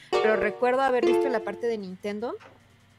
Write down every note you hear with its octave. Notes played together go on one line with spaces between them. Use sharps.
F#4 G#4 A#4 D5
F4 A4